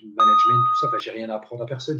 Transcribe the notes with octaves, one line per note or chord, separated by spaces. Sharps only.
D#6